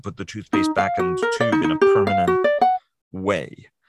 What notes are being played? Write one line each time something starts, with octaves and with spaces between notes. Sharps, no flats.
D#4
F5
F#4
A#4
D5
D#4
D#4
G4
F5
F#4
D5
F#5